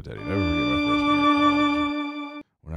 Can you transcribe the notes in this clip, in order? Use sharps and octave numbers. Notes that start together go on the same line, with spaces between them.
D4 D6